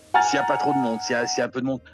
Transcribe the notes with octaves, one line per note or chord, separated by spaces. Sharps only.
F#5 G#5 A#5 F6 A6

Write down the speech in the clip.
S'il y a pas trop de monde, s'il y y a un peu de monde.